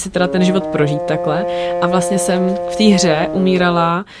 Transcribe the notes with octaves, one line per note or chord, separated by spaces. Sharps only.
C#3
D#3
D#3
F3
F3
D#3
C#3
C3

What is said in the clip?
si teda ten život prožít takhle a vlastně jsem v té hře umírala